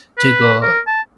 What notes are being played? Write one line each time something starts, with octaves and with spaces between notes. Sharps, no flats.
B4
A#4
A5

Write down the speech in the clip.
这个